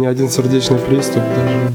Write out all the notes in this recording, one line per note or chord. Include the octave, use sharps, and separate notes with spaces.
E3
G3
G3
E3
G3
C4
E4
G3
C4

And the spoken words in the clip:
не один сердечный приступ, даже